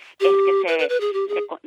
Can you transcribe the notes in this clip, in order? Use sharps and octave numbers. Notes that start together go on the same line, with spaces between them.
G4
B4
B4
B4
G#4
G4
G#4